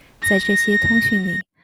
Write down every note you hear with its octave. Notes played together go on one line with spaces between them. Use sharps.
A#6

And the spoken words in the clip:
在这些通讯里，